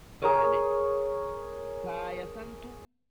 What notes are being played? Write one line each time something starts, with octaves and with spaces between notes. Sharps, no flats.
G#4 A#4 C#5